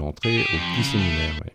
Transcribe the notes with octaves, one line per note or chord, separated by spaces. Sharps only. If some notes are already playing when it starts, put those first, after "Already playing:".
G#4
G4
F2
C#3
A3